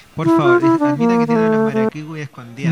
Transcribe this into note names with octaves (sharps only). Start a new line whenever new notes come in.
E4
F4
E4
D4
A#3
A#3
A3
A3